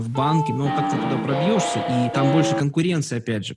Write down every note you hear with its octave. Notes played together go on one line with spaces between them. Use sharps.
A4
F#2 D4 G5
E3 G3 A3 A#4
A4 C5 D5 F5 G#5
A#4 B4 E5 F5 G#5
D2 E4 C#5 G5 A#5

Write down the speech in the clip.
в банке, но как ты туда пробьешься, и там больше конкуренции, опять же.